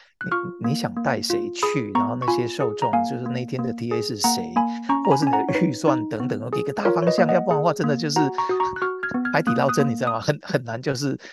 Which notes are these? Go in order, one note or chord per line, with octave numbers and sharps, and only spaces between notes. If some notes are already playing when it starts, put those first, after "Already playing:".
F#6
F4 C#6 F6
A#3
A#3
F4
G#4 B5 D#6
B3 A#5 C#6
C#6
F4 G#5 B5
G#4
A#5
A#3 F5 G#5
A#3
A#3
G#4
A#3 F#5 A#5
A#3 G#5 B5
C#4 A#5 C#6
A#5
G#5 B5
C#4 G#5
F#5 A#5
C#5
D#4 B4
D#4
B3
G#4
F4 A#4 C#5
C#5
B4 D#5
A#3
D#5 F#5
G#4
A#3
F#4 F#5 A#5
A#5 C#6
F#4 D#6
A#5 C#6
F#6
F#4 C#6 F6
F6 G#6
B3
F6 G#6
A#3 D#6 F#6
D#6 F#6
A#3
D#6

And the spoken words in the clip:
你你想带谁去？然后那些受众，就是那天的 T A 是谁，或者是你的预算等等，给个大方向。要不然的话，真的就是海底捞针，你知道吗？很很难，就是